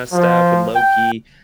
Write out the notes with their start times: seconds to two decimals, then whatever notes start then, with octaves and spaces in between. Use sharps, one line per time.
0.13 F3
0.75 G5